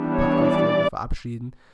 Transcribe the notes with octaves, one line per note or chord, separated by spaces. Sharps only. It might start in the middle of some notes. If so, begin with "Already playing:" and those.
Already playing: E3 G3 B3 D4
C#5
D5